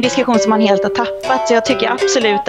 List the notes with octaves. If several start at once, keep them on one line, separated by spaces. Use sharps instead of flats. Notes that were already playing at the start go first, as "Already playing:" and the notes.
E3 F3 C#4 C5
G3
E4 F#4 G4 A4
F#3 G3
G4 C5 F5 F#5
C#4